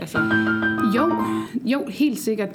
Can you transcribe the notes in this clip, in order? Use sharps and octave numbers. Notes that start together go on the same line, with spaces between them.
A2 F6
A2 G6
A2 F6
A2 G6
A2 D#6
A2 D6
A2 A#5
C6
A2